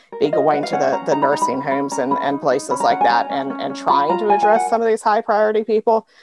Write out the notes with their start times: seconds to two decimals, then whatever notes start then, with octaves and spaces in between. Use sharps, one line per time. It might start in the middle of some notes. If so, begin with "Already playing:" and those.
0.12 A#4
0.25 F5
0.33 F4 D#5
0.53 B4 F#5
0.63 F5
0.72 C#4 F#5
0.92 C#4 A#5
1.12 D#4 A#5
1.22 B5
1.32 D#4 A#5
1.42 B5
1.52 C#4
1.71 C#4 B5
1.91 C#4 A#5
2.11 C#4 B5
2.31 D#4
2.51 D#4
2.70 C#4 B5
2.80 A#5
2.90 C#4 F#5
3.01 G#5
3.10 C#4 A#5
3.30 C#4
3.50 C#4
3.70 C#4
3.89 F4 B5
4.09 F4 A#5
4.29 F4 G#5
4.43 G#5
4.49 A#4
4.56 F#5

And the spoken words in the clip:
be going to the the nursing homes and and places like that and and trying to address some of these high priority people